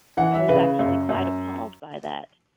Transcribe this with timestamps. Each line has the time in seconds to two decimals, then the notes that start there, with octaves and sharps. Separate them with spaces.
0.17 E3 F#5
0.33 E5
0.48 C#3 B4
0.79 F#2
1.09 F#2